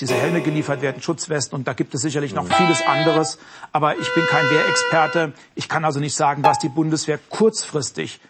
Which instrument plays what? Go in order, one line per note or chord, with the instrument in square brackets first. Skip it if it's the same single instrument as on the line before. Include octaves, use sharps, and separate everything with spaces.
[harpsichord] B2 F#3 G#3 D4
[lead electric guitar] E4 [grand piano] E5 G5 E6
[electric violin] B4 F6
[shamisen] G#5 A5